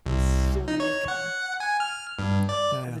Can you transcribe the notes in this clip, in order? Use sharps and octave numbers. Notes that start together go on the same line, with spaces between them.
C2
D#4
C#5
F#5
G#5
F6
G2
D5